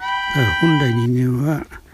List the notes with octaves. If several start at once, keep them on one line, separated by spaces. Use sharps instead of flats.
G5 B5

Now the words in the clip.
だから本来人間は